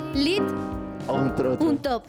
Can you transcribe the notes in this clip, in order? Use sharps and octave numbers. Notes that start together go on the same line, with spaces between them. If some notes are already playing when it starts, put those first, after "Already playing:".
Already playing: C#3 D#4
G2 G3 C4 D#4
G2 D#3 G#3 D#4 F5 F6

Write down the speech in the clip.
Lit, Otro, otro. un top.